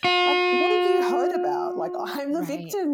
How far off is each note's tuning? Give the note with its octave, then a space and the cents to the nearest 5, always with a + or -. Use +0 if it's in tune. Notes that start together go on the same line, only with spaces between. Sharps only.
F4 +45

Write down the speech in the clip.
like, what are you hurt about? Like, I'm the right. victim